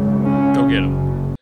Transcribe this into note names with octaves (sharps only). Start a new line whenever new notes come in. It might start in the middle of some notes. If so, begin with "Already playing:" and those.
Already playing: G#1 F#2 C#3
C#4
F#1 F#2 C#3